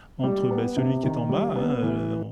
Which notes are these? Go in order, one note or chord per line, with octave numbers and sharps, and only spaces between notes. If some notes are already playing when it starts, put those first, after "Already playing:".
G3
B3
C3
D#3
G3
B3
E3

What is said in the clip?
entre ben, celui qui est en bas, hein, euh,